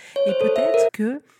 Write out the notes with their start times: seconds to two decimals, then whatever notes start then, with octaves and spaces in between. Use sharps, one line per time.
0.16 C#5
0.29 C5
0.41 A4
0.56 E5
0.74 A#4